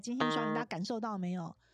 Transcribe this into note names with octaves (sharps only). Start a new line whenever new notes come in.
D#3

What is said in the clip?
金星双鱼，大家感受到没有？